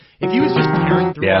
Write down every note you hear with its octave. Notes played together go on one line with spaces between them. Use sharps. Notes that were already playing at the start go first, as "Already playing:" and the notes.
F#3
C3
D#3
F2
F#3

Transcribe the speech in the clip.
if he was just tearing through Yeah.